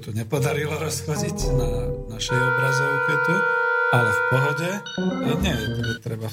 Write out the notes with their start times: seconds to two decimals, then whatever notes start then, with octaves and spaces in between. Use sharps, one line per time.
0.32 F#2 A#4
1.16 G#3
1.40 D1 C#3 G4 B4
2.29 A#4 B4
4.86 F#6
4.98 F#3
5.11 C4
5.26 A#3
5.41 D2
5.53 G6
5.67 A#2
5.83 F#6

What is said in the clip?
tu nepodarilo rozchodiť na našej obrazovke tu, ale v pohode. E, nie je treba